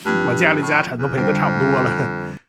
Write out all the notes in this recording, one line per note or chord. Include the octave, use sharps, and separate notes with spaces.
G2 F3 C4 F4
A2
E2
F2 D3 G3 D4 A4 C5